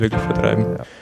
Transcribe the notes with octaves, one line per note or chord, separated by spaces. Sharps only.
E2 D3 F3